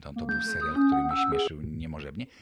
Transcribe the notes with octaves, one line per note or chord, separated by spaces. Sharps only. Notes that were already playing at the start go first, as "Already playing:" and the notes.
A#3
G6
D#6
C#4
F#5
E6
G#4